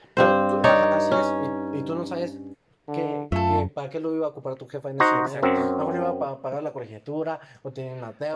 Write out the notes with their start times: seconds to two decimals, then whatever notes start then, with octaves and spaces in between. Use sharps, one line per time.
0.17 G2 C4 C5
0.64 D#4 C#5 D5
1.11 C#4
2.88 D3
3.32 F#2 A3 F4 A4
5.00 D#4 F#4 C5 D#5 F#5 A#5
5.43 F#2 F#3 C4